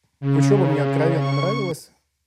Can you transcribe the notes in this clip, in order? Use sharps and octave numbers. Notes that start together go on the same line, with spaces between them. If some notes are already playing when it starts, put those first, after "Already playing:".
C#3
C#6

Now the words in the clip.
учеба мне откровенно нравилась.